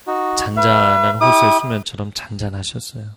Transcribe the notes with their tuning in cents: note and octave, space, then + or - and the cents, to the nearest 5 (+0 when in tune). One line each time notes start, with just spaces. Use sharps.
D#4 +0 F#4 +0
B4 -20 E5 +40
E4 -35 G4 +0 D#6 -30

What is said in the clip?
잔잔한 호수의 수면처럼 잔잔하셨어요.